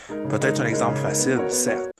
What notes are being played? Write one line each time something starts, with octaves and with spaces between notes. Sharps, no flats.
G#3 D#4 A#4
C#3
G#3 D#4 A#4
C#3
G#3 D#4 A#4
C#3
G#3 D#4 A#4
B3
F#4 A#4 C#5
B3
F#4 A#4 C#5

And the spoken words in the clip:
Peut-être un exemple facile, certes.